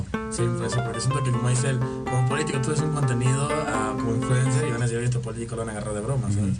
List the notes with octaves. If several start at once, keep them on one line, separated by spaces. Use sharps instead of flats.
A3
F3
G2
D5
F5
G2
D5
C3 C5
A3
A3
C3
C3 G4
A3
A3
C3
C3
A3
A3 D4
D4
C3 C4
C3
A3
A3 C4
D4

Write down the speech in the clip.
o ser influencer. Porque siento que, como dice él, como político tú eres un contenido ah, como influencer y van a decir, oye, este político lo van a agarrar de broma, ¿sabes?